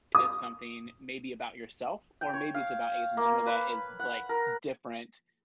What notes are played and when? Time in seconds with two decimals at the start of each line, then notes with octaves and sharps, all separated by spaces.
0.15 D#6
2.21 G5
2.34 C#5
2.54 F5
3.17 A#3
3.47 B4
4.00 F#5
4.29 A#4